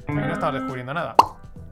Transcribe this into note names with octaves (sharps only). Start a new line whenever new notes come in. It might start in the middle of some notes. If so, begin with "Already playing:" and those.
D3
G#3
C4
G#3
C4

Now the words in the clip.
Aquí no estamos descubriendo nada.